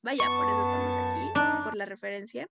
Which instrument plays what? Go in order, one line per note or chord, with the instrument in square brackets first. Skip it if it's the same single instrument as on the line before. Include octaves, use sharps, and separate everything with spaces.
[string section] F#2 A5 [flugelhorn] B3 [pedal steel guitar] C#6
[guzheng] D4 [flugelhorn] D#4